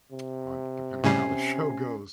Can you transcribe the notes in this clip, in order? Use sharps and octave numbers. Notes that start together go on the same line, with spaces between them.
C3
A2 C#3 G3 C#4 G#5 C7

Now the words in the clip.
on depending on how the show goes.